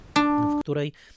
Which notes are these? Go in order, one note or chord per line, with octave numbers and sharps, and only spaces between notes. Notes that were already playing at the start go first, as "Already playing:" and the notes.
D4